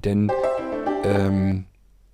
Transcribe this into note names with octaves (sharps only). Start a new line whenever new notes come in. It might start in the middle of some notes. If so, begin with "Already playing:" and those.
G4 C5
C5 E5
C4 E4
A3 D4
D4 G4